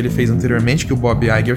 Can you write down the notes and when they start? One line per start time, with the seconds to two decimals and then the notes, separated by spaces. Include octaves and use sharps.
0.07 A1
0.33 F2
0.45 D#2
0.64 D#1
0.84 D1
1.11 F#1
1.34 A1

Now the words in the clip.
ele fez anteriormente, que o Bob Iger